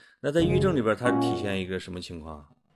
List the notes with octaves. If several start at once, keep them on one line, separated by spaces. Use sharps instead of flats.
G#1 F#2 C#3 G#3
A#2 G#3 C#4 F#4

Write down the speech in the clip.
那在抑郁症里边它体现一个什么情况？